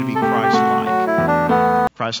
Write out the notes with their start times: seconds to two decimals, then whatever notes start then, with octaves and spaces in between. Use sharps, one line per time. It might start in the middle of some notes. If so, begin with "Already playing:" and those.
Already playing: C3
0.15 A4
0.22 A3 G4
0.43 G4
0.53 A3 F#4
0.86 F#3 F#4
1.07 E4
1.18 E2
1.28 D4
1.49 A3 B3